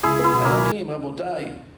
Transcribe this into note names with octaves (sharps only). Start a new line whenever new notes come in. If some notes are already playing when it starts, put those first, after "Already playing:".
C#2 E4 G#4
B3 E4
B2
F#3 A#3